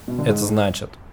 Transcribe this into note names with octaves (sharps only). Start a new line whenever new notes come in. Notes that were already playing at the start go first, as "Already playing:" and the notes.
B2
D3
G#2